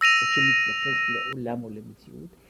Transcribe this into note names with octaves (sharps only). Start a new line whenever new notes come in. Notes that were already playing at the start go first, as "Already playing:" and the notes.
E6 A#6 D#7 F7